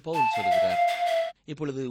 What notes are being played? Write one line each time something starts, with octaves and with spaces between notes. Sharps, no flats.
A5
F5
E5
F5
F5
E5